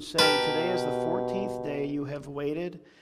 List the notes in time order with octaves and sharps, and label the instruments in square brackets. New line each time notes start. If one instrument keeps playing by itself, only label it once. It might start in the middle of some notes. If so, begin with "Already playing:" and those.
[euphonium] B2 [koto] G4 A#4 A5 [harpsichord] B4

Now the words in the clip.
saying, Today is the 14th day you have waited